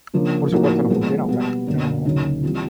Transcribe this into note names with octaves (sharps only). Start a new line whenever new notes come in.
C#3 F3 A#3 D4
A2 F3 A#3 D#4 F#4
F3 G#3 B3
B2 G3 B3
F#2 D3 F#3 A#3
D2 C#3 F#3 A#3 D#4
E3 G3 C4 F4